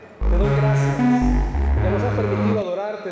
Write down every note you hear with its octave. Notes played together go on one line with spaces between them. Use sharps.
G#1
C#3
B3
G1
C#2
G#2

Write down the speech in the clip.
te doy gracias porque nos has permitido adorarte,